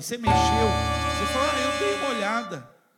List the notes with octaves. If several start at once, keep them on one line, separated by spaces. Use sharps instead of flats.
D#2 A2 C#4 D4 D5 F#5 A5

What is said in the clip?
você mexeu? Você fala, ah, eu dei uma olhada.